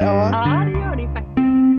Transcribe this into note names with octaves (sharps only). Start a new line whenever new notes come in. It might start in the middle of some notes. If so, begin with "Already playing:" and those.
G2
D3
C#2
C4